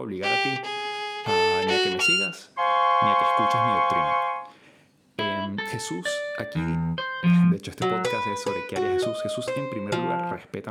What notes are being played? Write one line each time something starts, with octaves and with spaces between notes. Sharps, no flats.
G4
G#4
A4
F#4
F6
C5 F5 G#5 C6 C#6
E4
A4
D5
E2
C5
F3
F#3
B4
B4
F#4
D#5
C5
F3